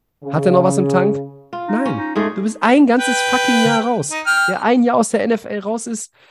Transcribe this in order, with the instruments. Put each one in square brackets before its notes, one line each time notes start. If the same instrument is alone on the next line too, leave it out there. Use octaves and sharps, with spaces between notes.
[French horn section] C#3
[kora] F4
[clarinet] D#4
[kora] C#4
[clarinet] D#4
[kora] G#2 G#3 A3 [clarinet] G#4
[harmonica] B4 G5
D#4
G5 F6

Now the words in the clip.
hat er noch was im Tank? Nein. Du bist ein ganzes fucking Jahr raus. Wer ein Jahr aus der NFL raus ist,